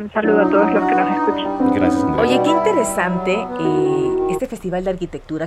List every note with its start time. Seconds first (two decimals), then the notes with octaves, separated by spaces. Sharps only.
0.24 F#3 D4 E4
0.40 D#4
0.58 F#3
0.75 F#4
0.92 B3
1.09 D#4
1.26 G3
1.44 G3
1.60 B3 C4 D4
1.77 B3
1.83 C#4 D#4
1.94 B3
2.11 B2
2.29 G3
2.46 E4
2.63 G3
2.80 G3
2.97 F#3
3.14 F#3
3.31 B3
3.49 B3
3.65 D#3 E4 F#4
3.83 D#3
4.00 D#3
4.17 D#3